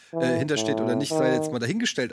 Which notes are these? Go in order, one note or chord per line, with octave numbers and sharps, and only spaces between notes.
E3
A2
D#3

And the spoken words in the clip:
äh, hintersteht oder nicht, sei jetzt mal dahingestellt.